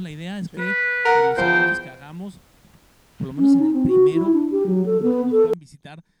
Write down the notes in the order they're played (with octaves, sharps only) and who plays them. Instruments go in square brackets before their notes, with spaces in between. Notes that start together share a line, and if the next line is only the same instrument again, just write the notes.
[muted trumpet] B4
[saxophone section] A#4 F#5
[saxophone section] E2 F3 C5 [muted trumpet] G5
[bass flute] C#4
D#4
C4
F#4
E4
D4
G4
F#3
A4
B3
A4